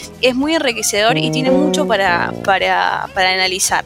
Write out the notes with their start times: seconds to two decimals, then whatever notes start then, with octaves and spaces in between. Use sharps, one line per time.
1.09 D#3
1.46 F#3 B3 C5
2.08 A#1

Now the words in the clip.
es muy enriquecedor y tiene mucho para, para, analizar.